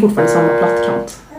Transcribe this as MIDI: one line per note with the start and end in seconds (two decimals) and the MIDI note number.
0.18 1.02 46